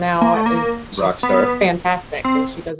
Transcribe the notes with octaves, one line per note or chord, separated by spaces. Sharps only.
A#3
A3
A#3
B3
C4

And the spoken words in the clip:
now is rock star fantastic and she does